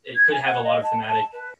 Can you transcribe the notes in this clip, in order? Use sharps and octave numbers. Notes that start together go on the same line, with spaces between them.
G#6
G#5
F#5
D#5
A5
A5
B4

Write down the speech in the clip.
It could have a lot of thematic